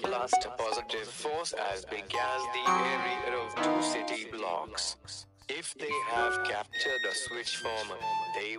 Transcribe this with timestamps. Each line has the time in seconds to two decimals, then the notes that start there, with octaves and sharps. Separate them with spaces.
0.04 G3
0.33 F#5
0.72 G#5
2.14 G#5 C6
2.66 F#3 C4 F#4 G#4 C#6 G6 D7 G7
3.56 D#3 B3 D#4 E4 F5
5.89 C6 C#7 D7
6.16 F#4 C#5 F#5 D6
6.73 A#6
7.48 G6
8.00 A5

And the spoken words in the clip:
blast a positive force as big as the area of two city blocks. If they have captured a switch former, they